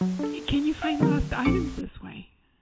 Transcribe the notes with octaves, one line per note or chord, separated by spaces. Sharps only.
F#3
D4 A4
F5 F#5
D3 D#3 F#3 G3 C4 A#4
A#1 F3 C4 A4 D6 C#7